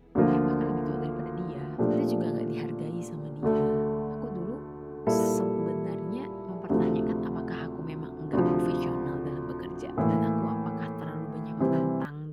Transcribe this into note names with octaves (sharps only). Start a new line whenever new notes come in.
D2 D3 F3 A#3 F4
A#2 F3 A3 D4 G4
D2 D3 A3
A#2 G3 A#3 E4 A4
D2 C3 F3 A3
D2 C3 F3
A2 E3 A#3
C3 E3 G3 C4 G4